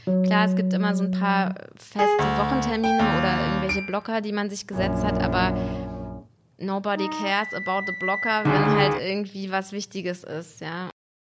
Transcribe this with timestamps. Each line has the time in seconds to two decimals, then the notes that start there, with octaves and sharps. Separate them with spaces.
0.07 F#3
1.99 G#4
2.19 D2
2.84 G5
3.00 D#2
3.69 D7
4.73 A#1 F#2
6.94 D#4
7.31 B6
8.45 C#2 G#2 D3 G#4 D5